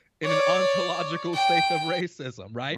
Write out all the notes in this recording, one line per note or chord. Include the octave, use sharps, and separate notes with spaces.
C#5 D5
G5